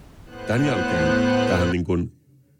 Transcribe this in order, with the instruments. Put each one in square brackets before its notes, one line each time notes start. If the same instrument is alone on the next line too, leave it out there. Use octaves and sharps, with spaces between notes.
[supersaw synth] A2 B3 C5 F#6